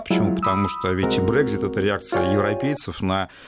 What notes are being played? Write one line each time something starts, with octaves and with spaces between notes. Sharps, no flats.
E3 F#3 G#3 E4 F4
B5 D#6 E6
C2 G#3 C4 F#4 A#4
F4 G4 C#5 D5 G5 G#5